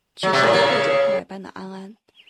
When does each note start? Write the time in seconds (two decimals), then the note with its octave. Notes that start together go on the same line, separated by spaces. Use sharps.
0.23 F#3
0.33 C3
0.43 A2
0.53 A#3
0.63 C#3